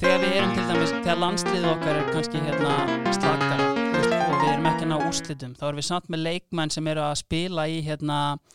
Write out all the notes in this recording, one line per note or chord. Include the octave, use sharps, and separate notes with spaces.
C#4 C5
G3
A#2
A#2
C#4 A#4
A#3
F3
F3
A#3 G4
E3 F4
C#4 E4
G4
C3 G#4
A#4
A#3
E3
C#4 C5
A#4
C3 G#4
F4
A#3 E4
G3 F4
C#3 G4
C#3 G#4
C#4 G#4
A#3
F3 C5
A#4
F3 E5
G5
C#4 C6
A#5
A#3 G#5
E3 A#5
E3
C#4 G#5